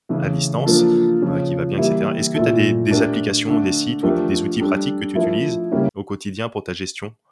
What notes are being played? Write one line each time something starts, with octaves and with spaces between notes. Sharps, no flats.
C#3 E3 A3
F3 A#3 D4 F4 A4
C#3 F3 C#4
E3 G3 A#3 E4 G4
A#2 A3 E4 A4
A3 D4 G4 A#4
D3 A3 D4
F3 A3 D4 G4 A#4
G3 D4 A4
F3 A3 E4 A#4
C#3 G3 A#3 C#4 E4